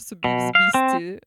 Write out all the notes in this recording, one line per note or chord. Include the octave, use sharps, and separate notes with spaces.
B2
F5
C4